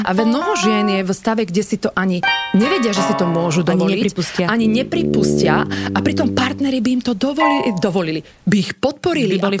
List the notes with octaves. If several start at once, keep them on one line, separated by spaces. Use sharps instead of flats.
D4
F4
F#4
G5 A#5
G4 C#5 D#5
C#3 G3 A3
G#1
D2
G2
D5 E5 G#5 A#5 C6 B6